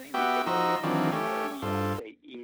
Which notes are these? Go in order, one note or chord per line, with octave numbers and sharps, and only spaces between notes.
B3 F#4 G4 E5 G5
F3 D#4 F#4 C5 A#5 E6
D#3 E3 F#3 C4 D4 F4
A3 C#4 G4
G2 F4 A4 C5